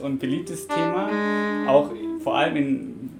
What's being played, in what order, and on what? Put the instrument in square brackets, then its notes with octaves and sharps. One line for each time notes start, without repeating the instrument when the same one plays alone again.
[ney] F4
G4
[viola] D4 [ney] G4
[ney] D#4
[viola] G#3
[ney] D4
D4
C#4
D4
F4
E4
D#4
E4
D4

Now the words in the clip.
und beliebtes Thema. Auch vor allem in